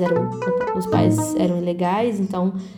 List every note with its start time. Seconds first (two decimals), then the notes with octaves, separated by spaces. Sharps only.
0.06 B4
0.16 B2 A4
0.42 B4
0.61 B4
0.67 A4
0.92 A2 E3 D#4
1.18 D#4